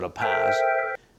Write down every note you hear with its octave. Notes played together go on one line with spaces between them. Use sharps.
A4 A#4 C5 E5 G5